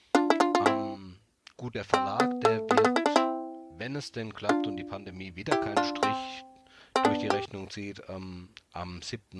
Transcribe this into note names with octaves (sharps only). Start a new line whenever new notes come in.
D4 F4
E4
D4 F4
F4
C4 E4
C4
B3
A3
B3
A3
B3
E4
D4
C4 E4
D4 F4
E4 G4
D4 F4
C4
C4
B3 D4
G4